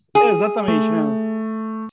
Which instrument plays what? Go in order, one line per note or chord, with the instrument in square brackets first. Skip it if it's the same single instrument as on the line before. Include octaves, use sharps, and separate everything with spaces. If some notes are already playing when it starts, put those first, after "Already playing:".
[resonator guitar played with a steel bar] G#4
[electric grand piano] A3